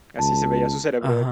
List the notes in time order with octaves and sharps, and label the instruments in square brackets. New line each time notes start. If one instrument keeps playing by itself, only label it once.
[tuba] C#2 [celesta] A5